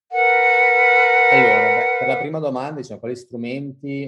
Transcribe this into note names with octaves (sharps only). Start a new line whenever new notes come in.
A#4 B4 F#5